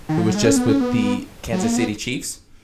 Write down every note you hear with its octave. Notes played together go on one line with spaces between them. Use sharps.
D#3
F3
F#3
G#3
C#4
B3
C#4
B3
F#3
A#3
B3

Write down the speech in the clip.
who was just with the Kansas City Chiefs?